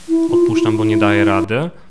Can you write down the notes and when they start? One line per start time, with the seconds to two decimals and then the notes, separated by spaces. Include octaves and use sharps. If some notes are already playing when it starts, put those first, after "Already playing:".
0.09 E4
0.30 F4
0.51 E4